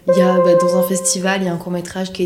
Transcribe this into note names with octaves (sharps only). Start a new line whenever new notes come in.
C5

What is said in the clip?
Il y a bah, dans un festival il y a un court métrage qui a